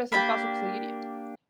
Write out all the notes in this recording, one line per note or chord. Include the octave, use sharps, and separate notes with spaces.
A#3 D4 G4 B5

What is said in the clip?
es el paso que seguiría?